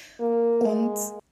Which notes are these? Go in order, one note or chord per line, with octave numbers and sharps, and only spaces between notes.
A#3
G#3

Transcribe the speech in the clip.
Und